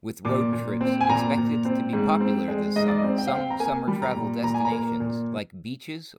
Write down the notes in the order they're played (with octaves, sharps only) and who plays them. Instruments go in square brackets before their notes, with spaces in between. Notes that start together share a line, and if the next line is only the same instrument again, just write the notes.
[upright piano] A#2 D6
A#2
C4
G#5
A#2 A#5
A#2
C4
G#2
C4
G#3
G#2 D#5
D5
D#5
C4
G5
F5
C4 G5
A#5
A#3 G#5
G3
A#5
A#2
A#2 A#5
G#5
A#5
A#3
A#2